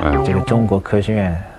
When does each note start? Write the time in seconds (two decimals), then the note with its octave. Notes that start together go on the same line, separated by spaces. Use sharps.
0.12 C#3 G4
0.30 C3
0.47 C3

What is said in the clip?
嗯，这个中国科学院